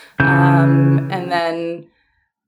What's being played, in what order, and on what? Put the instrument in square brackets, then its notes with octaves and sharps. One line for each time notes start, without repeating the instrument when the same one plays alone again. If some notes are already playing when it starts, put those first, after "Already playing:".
[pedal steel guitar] C#3 E3 G6